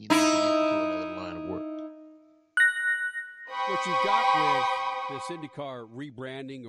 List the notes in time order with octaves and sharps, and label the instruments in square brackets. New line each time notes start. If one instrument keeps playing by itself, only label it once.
[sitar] D#4 E4
[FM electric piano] F#6 A#6
[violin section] C5 G5 B5 C#6 D#6